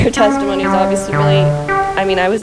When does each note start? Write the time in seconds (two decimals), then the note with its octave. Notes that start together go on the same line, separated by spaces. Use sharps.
0.17 C#4
0.63 G3
1.13 D3
1.68 G4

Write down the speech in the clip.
her testimony was obviously really i mean i was